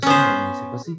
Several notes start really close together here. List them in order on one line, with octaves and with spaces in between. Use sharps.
C#4 B3 C5